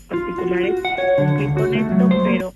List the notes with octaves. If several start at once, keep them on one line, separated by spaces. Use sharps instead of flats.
F4
F#4
F#4
F#5
C#5
D3
C#2
F#4
A3
F#3
C5
A#3